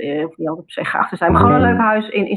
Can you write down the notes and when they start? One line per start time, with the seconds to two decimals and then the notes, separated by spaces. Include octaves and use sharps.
1.30 E2
1.40 G2
1.50 D3
1.59 F#2